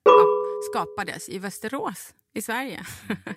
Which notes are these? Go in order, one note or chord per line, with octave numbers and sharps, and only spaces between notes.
G#4 B4 B5 D6